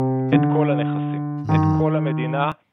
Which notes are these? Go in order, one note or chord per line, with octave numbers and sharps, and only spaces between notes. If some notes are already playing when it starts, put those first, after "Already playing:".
Already playing: C3
D3
D#3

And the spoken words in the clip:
את כל הנכסים, mm-hmm. את כל המדינה,